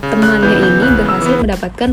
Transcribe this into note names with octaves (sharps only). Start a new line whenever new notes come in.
C#3
F#6
E3 B3 G6
G6
C#3 F#6
E6
E3 B3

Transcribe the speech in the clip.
temannya ini berhasil mendapatkan